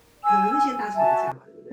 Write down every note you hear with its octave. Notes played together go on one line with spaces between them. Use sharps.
G#5 E6
G#5
F#4 E5 G#5 A5